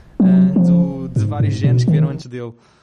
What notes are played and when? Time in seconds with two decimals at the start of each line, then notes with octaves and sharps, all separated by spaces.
0.20 F#3
0.56 F3
1.16 G#2
1.40 G#2
1.64 B2
1.88 D#3